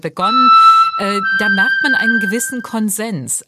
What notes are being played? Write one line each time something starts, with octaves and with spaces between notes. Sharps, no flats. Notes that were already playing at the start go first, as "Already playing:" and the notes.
E6
G6